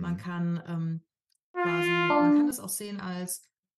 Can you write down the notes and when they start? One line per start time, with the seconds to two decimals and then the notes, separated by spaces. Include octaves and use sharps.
1.57 F4
2.10 D4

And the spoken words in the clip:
Man kann ähm, quasi, man kann das auch sehen als